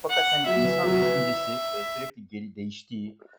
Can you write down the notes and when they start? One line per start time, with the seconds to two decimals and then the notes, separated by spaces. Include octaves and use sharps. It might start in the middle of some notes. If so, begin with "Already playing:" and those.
0.10 F#5
0.46 F#3 E5
0.64 E3
0.84 F#3
1.01 E3